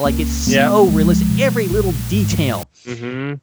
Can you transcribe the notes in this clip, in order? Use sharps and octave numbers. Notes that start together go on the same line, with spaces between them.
C#2 A#3 C#4
B2 G#3 B3
A#3
C#2 F3 G#3
B2
A#1
G#2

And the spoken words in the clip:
Like it's Yeah. so realistic, every little detail, Mm-hmm.